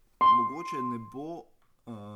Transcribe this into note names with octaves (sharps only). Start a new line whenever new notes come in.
C6